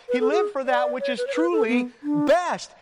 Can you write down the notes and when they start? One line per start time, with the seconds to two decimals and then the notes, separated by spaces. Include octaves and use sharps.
0.09 B4
0.20 A4
0.31 G#4
0.66 D5
1.00 C#5
1.17 B4
1.27 C#5
1.34 B4
1.52 A4
1.69 B3
2.03 D4